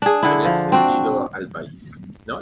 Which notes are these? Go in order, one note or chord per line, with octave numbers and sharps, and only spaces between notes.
D4 G#4
D3 E4
F3
C4 D4 F#4